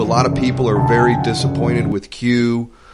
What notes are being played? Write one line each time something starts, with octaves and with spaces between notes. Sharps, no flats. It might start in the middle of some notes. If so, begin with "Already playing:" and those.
Already playing: E2 F3
F#1
C2
C2
D2 A5
A5
D2 G#5
G5
F3 F#5
F#1
A1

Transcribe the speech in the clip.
A lot of people are very disappointed with Q,